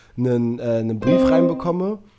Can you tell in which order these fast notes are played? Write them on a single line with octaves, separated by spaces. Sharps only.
C5 C4 D#5